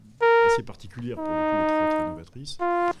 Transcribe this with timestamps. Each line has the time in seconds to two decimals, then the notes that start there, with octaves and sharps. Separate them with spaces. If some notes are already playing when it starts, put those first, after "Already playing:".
0.22 A#4
1.18 D#4
2.61 F4